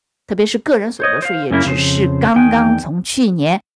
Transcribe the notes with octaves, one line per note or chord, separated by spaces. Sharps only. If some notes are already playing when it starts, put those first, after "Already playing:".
C5 C#5 D#5
C5 F5
F#2 C#3 A#3 E4
F2 C#3 C5
E2 D#3 G5 G#5